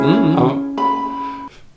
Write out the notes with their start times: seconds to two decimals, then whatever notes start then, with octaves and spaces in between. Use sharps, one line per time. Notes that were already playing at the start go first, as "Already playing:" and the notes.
Already playing: C#4 E4 G#4 B5
0.78 B5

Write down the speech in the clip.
Mm, mm. Ja.